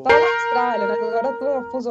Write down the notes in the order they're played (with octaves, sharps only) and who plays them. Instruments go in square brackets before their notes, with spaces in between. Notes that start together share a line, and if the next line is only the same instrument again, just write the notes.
[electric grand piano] A#4 G6 C7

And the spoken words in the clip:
tava na Austrália, né? Agora o fuso